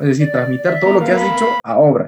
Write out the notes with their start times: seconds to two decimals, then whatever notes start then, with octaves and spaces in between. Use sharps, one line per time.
0.20 D5
0.66 E5
0.85 B3 A#5
1.01 A#3 B3 A#4 F5
1.17 B5